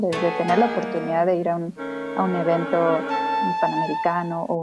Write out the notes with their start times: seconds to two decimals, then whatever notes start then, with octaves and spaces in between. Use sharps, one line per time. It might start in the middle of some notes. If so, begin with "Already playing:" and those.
0.13 A3 C#4 G#4 B4 F#5
0.48 E3 A#3 D#4
0.83 G3
1.77 D#3 A3 C#4
3.09 A5